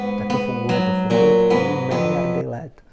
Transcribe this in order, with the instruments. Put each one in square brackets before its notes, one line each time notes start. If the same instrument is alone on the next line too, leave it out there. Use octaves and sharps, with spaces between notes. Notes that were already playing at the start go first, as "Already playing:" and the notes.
Already playing: [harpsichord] G#2 [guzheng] B3
[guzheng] B3
F#3
[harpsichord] A#2 [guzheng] F#3
[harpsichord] G#2 [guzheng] B3
[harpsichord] F2 [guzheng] B3